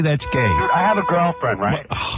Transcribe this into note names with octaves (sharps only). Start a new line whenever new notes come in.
B4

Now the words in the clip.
That's gay. Dude, I have a girlfriend, right?